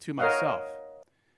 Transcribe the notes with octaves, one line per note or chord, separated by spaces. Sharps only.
A#4 C#5 D#5 F5 F#5